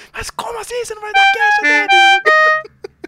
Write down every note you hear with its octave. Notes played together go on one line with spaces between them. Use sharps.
G5
G#5
D4
G5
D#5